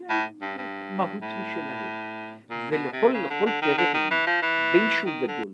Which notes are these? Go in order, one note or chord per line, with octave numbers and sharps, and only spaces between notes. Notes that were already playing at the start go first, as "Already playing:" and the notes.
A2
G2
G2
A2
A#2
B2
C3
C#3
D3
D3
D#3
D3
D#3
E3
F3
E3
D#3
D3